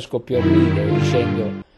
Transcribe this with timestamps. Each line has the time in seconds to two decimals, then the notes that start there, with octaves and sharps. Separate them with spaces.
0.30 F#2 D#3 E4
0.84 G2 D3 F4